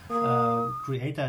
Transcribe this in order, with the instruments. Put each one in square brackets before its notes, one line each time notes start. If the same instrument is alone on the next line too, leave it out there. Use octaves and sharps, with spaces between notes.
[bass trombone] A#3 [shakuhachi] D#6